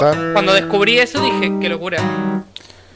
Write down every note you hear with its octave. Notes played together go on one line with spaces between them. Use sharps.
E3
G3 D#4
D#3 F#3 G3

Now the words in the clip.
cuando, cuando descubrí eso dije, qué locura.